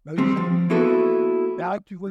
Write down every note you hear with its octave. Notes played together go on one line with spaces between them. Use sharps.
G3 C4 G4
F3
A#3 B3 E4 F#4 A4 B4